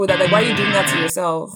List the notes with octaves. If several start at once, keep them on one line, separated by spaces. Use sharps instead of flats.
D3
F3
D3
C3
D3
C3
D3
C3
D3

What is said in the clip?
with that. Like, why are you doing that to yourself?